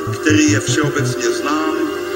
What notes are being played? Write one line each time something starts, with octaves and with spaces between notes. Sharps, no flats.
A2
G#2
G#2
A2
B2
C#3
B2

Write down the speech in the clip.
který je všeobecně znám